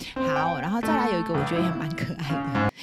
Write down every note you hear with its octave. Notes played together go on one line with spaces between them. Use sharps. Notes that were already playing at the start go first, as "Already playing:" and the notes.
C4
G5
A3
C#2
E4
C#3
G#2